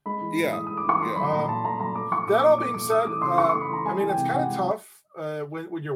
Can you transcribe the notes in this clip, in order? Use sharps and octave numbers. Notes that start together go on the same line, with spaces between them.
G#3 B5
E3
A2
A2 D#6
G#3 D#6
D6
E3 C#6
A3 C6
F#3 B5
A#2 A#5
A#2 A5
A3 A#5
F#3 A#5
A3 D6
F3 C#6
A#2 D6
A#2 D6
A3 D6
F3 D6
A3 D#6
E3 D6
C#3 C6
C#3 C#6
A3 C#6
B5
E3 A#5
G#3 G#5
E3
G5
C3
C3 F#5
G#3